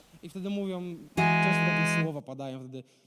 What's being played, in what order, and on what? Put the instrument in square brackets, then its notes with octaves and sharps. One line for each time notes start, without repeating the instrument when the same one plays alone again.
[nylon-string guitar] E3 F#4 G#4 [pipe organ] G#3 G#5